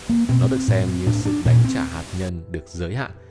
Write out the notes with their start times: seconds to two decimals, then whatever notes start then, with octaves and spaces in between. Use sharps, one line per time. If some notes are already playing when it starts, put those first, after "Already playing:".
0.09 A#3
0.29 B2 C4
0.68 A2
1.06 A2 D4
1.25 D4
1.45 A#2 C#4
1.65 C4